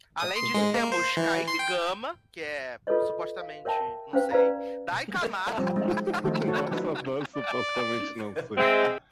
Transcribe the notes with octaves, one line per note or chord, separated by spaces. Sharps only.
D#6
C6
G#3
A#3
C5
E3
C6
G5
F4 A4 B4 C#5 D#5
F5
A#4 C#5 E5 G5 A5
C#4 B4 C5 F5 G5
B4 C5 D5 F5 A#5
F3 G3 C4
G#3 C4 D#4
D#4
D#3 F3 F#3 A3 C4 D#4
F#4 A4 C#5
F#3 D4 D#4 F4 B4
D5
G#3 C4 E5